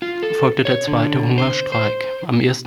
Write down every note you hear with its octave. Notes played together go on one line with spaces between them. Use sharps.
F4
A4
C#5
D3
C5
C5